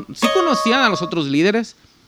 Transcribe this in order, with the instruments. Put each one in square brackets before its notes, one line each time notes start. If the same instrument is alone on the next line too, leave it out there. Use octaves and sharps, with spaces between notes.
[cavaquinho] C#5 D#5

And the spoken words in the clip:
sí conocían a los otros líderes,